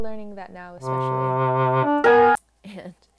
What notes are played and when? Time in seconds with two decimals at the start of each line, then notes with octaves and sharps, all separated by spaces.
0.80 C3
1.84 D4
2.04 B3 A#4 G#5